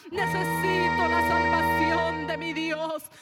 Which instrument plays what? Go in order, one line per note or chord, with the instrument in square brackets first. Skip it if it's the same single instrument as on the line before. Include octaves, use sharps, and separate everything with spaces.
[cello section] E2 A#4